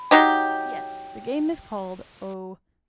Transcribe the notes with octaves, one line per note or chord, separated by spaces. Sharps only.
F#3 D#4 G4